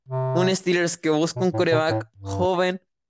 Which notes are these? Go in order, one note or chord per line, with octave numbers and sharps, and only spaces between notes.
C3
B2
A2
B2
A2
G2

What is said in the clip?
un Steelers que busque un coreback joven